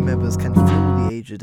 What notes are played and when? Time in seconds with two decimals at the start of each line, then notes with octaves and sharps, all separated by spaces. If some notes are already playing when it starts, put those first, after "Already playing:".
Already playing: F#1 F#2 D#3 F#3
0.56 F#2 C#3 F#3 C#4 F#4